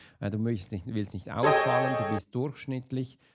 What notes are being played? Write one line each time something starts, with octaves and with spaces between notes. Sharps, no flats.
G#4 A4 C#5 D#5 G5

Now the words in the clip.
Äh, du willst nicht, willst nicht auffallen. Du bist durchschnittlich.